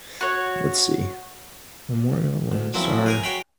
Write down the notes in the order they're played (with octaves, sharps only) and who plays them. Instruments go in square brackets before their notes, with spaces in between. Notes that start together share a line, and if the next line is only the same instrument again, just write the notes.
[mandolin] F#4 C#5
[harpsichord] D2
F3 F#3 A#3 C4 C#4 E4
G#4 A#4 G#5
F#4 C#5 F5 G5 B5